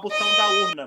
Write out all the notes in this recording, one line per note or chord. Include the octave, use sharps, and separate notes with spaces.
D#5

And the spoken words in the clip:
botão da urna,